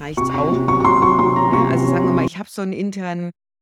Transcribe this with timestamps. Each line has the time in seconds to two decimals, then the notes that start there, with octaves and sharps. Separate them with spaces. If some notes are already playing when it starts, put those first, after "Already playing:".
0.17 C3 C#6
0.34 C#4 C#6
0.52 C3
0.68 F#3 C#6
0.80 C#6
0.85 F#3 C6
1.02 F#3 C#6
1.19 C3 C6
1.36 C#4 A#5
1.52 C3 C#6
1.69 C3
1.87 C#4
2.04 C3